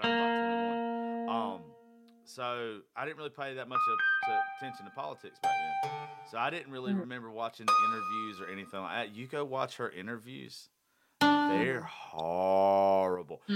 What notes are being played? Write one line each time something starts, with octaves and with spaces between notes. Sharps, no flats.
A#3
D#6
G6
G5
G5
D3
D#6
D4